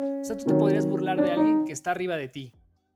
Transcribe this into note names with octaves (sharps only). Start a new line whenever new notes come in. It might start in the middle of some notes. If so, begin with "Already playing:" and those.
Already playing: C#4
C3 D#3 F#3
D4
D#4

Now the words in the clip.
O sea, tú te podrías burlar de alguien que está arriba de ti,